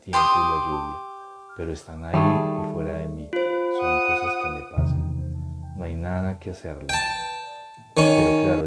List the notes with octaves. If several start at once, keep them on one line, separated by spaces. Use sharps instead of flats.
G4 C6 D6 D#6
D#3 G3 A3 G#4
F4 C5
F#5 D#6
E2 C3 D#3
G5 A5
D#3 C#4